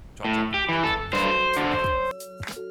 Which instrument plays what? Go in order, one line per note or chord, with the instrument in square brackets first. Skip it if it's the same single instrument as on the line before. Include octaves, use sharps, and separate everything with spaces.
[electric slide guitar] A2
G4
E3
A4
G2 C5
D3